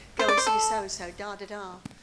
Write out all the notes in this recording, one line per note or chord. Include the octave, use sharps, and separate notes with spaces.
C5
D5
C5
A4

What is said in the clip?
go and see so and so, da da da.